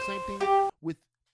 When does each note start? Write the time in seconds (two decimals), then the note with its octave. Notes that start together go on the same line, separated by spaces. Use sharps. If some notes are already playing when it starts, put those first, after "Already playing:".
Already playing: C5
0.41 G4